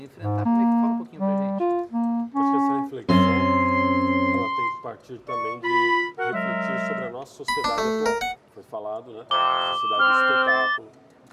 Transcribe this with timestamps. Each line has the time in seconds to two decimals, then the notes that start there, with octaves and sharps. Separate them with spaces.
0.20 G#2
0.45 A#3
1.19 G3
1.60 F4
1.91 A#3
2.34 C#4
3.08 F#2 C4 C#4 C6
5.28 D5 C#6
5.63 F4 B5
6.19 F#4 A#4 F#5
6.33 F#3 G#3 A#4 E5
7.48 B5
7.64 D4
7.78 A3
8.06 A#4
8.21 F#5
9.31 F2 C3 D6 G7
9.99 C4 F6
10.47 A6